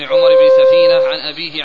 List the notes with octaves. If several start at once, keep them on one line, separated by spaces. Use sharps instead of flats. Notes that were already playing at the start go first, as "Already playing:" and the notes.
C5